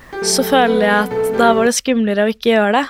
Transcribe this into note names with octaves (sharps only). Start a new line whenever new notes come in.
G4
F#3 A3 A4
B3 C4 B4
B2 A3 A4
G3 G4